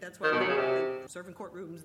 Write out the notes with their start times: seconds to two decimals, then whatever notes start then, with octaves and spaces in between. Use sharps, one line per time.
0.23 D#3
0.32 B2
0.40 F#3
0.49 C#3
0.57 C3